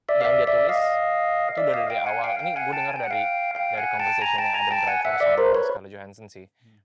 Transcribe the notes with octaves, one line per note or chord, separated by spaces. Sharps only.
D5 E5
F5
D5 E5
D5 E5
D#5 F5
D5 E5
D#5 F5
F5 G5
F#5 G#5
F5 G5
F5 G5
F#5 G#5
G5 A5
G#5
G5
F#5
F5 G5
F5 G5
F#5 G#5
G5 A5
G#5 A#5
G5 A5
G#5 A#5
G5 A5
F#5 G#5
E5 F#5
D5 E5
A#4 C5
B4 C#5